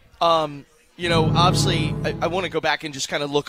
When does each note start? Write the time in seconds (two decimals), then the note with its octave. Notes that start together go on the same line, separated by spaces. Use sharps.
1.06 A1 F2 D3 E3 F#3 G#3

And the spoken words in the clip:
Um, you know, obviously, I, I want to go back and just kind of look